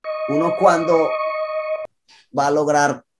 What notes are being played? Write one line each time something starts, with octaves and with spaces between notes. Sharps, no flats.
D#5 C#6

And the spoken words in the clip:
uno cuando va a lograr